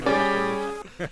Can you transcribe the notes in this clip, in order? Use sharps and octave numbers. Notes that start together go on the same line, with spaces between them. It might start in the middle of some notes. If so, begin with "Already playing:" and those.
G3 C#4 G#4 D5